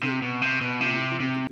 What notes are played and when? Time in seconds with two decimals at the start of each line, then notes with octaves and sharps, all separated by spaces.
0.03 C3
0.22 B2
0.42 C3
0.61 B2
0.81 C3
1.20 C3